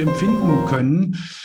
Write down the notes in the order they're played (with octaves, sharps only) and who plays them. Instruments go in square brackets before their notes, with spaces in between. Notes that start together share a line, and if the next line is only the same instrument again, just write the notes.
[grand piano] C3 [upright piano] C5
[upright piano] C5
[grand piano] F#3 C4 F4
[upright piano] A#4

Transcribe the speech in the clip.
empfinden können.